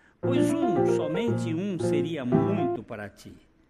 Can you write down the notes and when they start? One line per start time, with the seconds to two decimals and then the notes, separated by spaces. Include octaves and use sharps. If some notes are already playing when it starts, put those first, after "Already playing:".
0.23 A#2 F3
0.36 D4
0.49 E4
0.62 F4
0.75 A#2 F3 G4
0.88 A#4
1.01 C5
1.14 A#4
1.27 A#2 F3
1.79 A#2 F3
2.32 A2 E3 G4
2.58 F4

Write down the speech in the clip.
pois um, somente um, seria muito para ti.